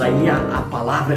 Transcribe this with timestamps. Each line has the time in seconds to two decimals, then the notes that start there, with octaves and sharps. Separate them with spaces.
0.02 G3 C4 D#4 F#4 A4 C5
0.26 D4